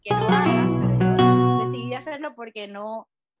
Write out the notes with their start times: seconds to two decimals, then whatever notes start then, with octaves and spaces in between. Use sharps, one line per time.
0.10 B1 G#4
0.21 A4
0.29 F#3 G#4
0.46 B2 E4
0.64 B1
0.82 B1
1.01 F#3
1.19 B2 F#4